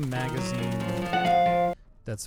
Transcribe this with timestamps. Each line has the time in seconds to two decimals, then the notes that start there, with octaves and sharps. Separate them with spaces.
0.15 D#3
0.37 F#3
0.58 F#2
0.81 F3
1.02 F3
1.13 F#5
1.24 F3 F5
1.46 F3